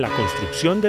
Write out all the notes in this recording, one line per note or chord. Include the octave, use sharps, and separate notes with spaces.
C#3 B4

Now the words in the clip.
la construcción de